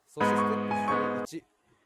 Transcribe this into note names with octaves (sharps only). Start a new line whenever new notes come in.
G#2 G#3 B3 B5
C#6
G#5
G#2 G#3 B3 C#6